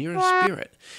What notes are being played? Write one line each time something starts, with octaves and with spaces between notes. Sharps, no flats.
F#4